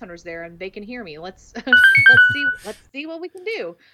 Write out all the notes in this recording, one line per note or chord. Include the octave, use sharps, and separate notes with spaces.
F#6
G6
C#7
G6
F#6